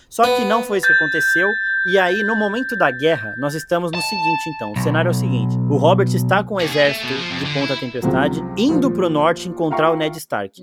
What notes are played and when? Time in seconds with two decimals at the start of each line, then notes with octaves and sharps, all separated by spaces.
0.23 B3
0.83 G6 A6
3.95 A5
4.76 B1
6.60 D#2
6.72 G#4
6.85 A3
7.04 B2
7.18 F3
7.31 F2
7.46 D3
7.62 E4
8.02 C#2 C3 F3 F#3
8.68 D#2 A#2 F3
9.70 F4 E5 F5 G5 A#5 C#6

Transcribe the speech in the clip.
Só que não foi isso que aconteceu. E aí, no momento da guerra, nós estamos no seguinte, então. O cenário é o seguinte: o Robert está com o exército de Ponta Tempestade, indo pro norte encontrar o Ned Stark.